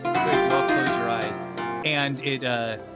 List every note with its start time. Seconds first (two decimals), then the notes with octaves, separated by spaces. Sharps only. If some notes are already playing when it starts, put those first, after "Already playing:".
0.05 F4
0.14 F#2 E4 F#4
0.27 F#4
0.32 F4 G4
0.50 F#2 F4 G4
0.68 D#4 F4
0.78 F#4
0.86 F#2 F4 G4
1.22 F#2
1.57 A#2